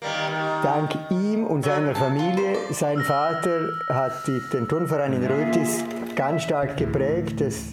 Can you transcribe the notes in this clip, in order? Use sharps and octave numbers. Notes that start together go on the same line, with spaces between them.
D#3 G3 A#3
D#3
F#3
A5
F4
C5
D5
E6 F6 A#6
A#3 F4 G#4 E5
E5
C#3
D2 A2 E3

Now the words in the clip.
Dank ihm und seiner Familie, sein Vater hat die, den Turnverein in mhm. Rötis ganz stark geprägt, das